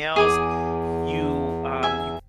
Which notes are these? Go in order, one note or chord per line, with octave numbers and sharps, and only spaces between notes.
E2 G#4 G#5 D6
E5 G#5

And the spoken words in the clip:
else you um, you